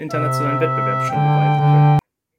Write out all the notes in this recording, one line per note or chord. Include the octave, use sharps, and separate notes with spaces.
C3 E5
E5
D3 G5
D3